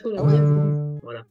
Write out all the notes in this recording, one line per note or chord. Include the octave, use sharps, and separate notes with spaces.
D3